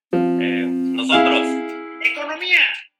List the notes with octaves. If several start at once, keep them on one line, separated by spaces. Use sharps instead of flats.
F3 C4
E4 G#4 F5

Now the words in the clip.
Eh, nosotros. Economía.